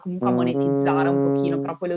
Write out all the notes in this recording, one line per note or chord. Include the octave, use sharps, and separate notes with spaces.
B2
C#3